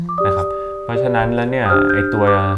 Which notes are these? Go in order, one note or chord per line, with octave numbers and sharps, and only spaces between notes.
D6
G4 D5 D#6
G4 D5
D#6
D4 G4 C5 F6
G6
D6